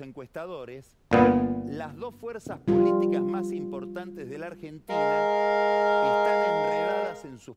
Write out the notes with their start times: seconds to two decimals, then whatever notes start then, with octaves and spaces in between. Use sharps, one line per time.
1.11 G1 A#2 B3
2.68 G3 F4
4.89 G#3 A#4 F5